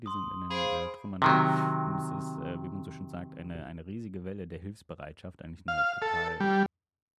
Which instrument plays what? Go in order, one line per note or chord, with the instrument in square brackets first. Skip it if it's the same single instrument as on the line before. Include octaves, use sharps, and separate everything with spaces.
[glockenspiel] C6 D#6
[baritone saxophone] G#4 [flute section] C5 F5 [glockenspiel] B5 C7 D7
[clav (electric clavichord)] C3 D#3 F#3
[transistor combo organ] F5
A4
G3